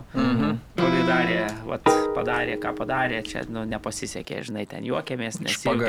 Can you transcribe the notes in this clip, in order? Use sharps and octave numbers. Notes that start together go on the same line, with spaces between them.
F3 E4
D#4 G#4 A#4 B4 G5 B5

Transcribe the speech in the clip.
mhm. pridarė, vat, padarė, ką padarė, čia, nu, nepasisekė, žinai, ten juokėmės, nes